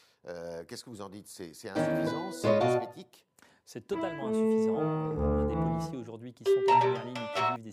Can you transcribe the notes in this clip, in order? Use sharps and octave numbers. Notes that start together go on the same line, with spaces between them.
E2 D#3 E3 C#4 G5
B4
G#3 F4 B4 C#5 D#5
B2 F#4 D5 D#5 F5 A5
E4
A3
D#3
D2
E3
G4
B2 C#4 A5 A#5
C3 G3
D#5
D4
A#2 C#3 F#4 E5